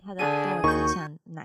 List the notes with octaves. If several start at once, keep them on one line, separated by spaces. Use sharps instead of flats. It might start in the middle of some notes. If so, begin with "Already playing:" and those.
D3 G#4 D#7
D#2 D#3 F#4 C#6 G6